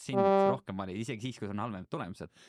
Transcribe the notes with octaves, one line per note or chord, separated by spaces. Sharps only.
G3